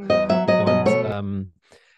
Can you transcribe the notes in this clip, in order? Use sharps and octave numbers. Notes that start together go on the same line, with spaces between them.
E2 D#5
F#3 E5
F#3 D#5
B2 D#5
A3 C#5